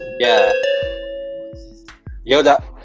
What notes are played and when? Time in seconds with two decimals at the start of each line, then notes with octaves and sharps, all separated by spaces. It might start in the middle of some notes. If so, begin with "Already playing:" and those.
Already playing: C5
0.24 B4
0.37 C5
0.50 C5
0.63 C#5